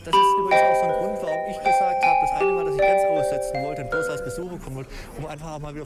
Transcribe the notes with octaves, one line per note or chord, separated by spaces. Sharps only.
G4 B5
C5 D#5 G5
B4
D#5 G5
C5 G5
G5 G#5
G4
D5 G5
C5
F5
B4 F6